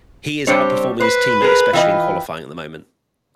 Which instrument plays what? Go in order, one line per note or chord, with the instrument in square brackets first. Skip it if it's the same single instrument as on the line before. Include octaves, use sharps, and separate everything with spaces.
[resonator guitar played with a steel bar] G3 D4 C#5 [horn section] C4
[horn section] B4 [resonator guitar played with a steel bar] C5
[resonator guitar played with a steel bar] G#4 A#4
[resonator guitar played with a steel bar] E3 D#5 [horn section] F4 B4 G5